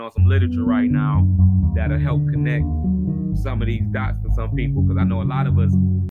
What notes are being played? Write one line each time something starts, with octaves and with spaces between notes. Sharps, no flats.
F#2
B3
B3
D3
F#2
F#2
D#2
D3
D3
D3
D#2
F#3
D#3
G#1
G#2
G#2
G#1
G#1
C#3
F#2
F#3
C#3
F#2
F#3